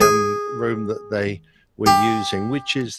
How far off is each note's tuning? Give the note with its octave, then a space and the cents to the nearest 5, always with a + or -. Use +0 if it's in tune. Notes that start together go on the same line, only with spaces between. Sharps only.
G#4 -10
G4 +20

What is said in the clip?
um, room that they were using, which is